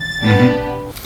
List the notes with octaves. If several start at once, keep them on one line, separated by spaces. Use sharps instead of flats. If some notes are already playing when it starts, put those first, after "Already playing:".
Already playing: A6
B3 D4 G4